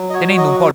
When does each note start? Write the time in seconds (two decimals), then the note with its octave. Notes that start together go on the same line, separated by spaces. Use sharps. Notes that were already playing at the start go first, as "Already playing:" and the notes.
Already playing: F#3
0.10 D#5
0.14 F#4 C#5
0.37 F#3 D#5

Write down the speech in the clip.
tenendo un po' il